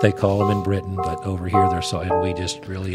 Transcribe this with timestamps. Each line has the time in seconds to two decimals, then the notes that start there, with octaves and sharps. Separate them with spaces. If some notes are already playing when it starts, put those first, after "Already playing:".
Already playing: G4 A#4 F#5
0.40 G4 A#4 F#5 C6
0.97 G4 A#4 F#5 C6
1.53 G4 A#4 F#5 C6
2.10 D4 A4 D5 A5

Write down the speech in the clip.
they call them in Britain, but over here they're so, and we just really